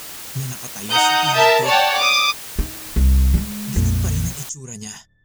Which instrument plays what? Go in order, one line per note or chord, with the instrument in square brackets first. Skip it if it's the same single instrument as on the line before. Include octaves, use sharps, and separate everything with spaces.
[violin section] D#4 F#5 A#5 D#6 G6
A#4 E5 A5
C#5 D5 F#5 G5 A5
D6 D#6
[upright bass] D#4
C2
G3 G#3
A#1 F2